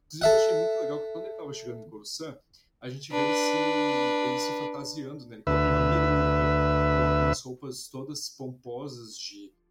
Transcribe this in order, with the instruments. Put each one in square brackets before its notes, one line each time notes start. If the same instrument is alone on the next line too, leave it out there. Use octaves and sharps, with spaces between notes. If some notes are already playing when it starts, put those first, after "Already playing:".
[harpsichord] A4 E5 F#5
[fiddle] D4 B4
[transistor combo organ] D2 B4 E5